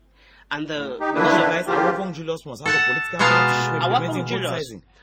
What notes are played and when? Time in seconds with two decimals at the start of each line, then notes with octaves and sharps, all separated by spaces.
0.73 A2
1.00 D#4 G4
1.15 D3 D#3 A#3 D4 E4 B4
1.67 C#3 E3 F3 A#3 F4 G4
2.66 A4 F#5 A5
3.19 B2 G#3 B3 F4 A5 A#5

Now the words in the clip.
And the because Which of implies Awonfong Julius must have a political party before our implementing Julius, sizing.